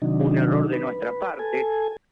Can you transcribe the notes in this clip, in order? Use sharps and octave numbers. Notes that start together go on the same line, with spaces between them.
C3 D#3 F#3 D4 D#4
B4
A4 G#5